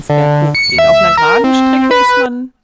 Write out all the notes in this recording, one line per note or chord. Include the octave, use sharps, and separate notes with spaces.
D3
C#7
E5
A#4
C4
B4